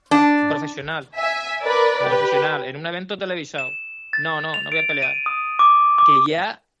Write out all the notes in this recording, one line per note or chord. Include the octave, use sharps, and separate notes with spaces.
D4
E5 G#5
A#4 B4 D5
G4 B4
E7
A6
F7
D7
D#7
D#6
D6
D6